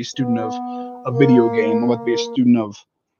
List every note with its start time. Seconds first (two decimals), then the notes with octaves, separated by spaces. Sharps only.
0.15 B3
1.10 A#3
2.05 A#3